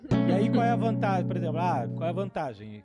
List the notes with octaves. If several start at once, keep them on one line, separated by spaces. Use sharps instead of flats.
B2 F#3 A3 C#4